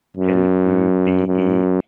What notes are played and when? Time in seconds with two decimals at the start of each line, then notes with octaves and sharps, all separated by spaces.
0.17 F#2
1.27 F#2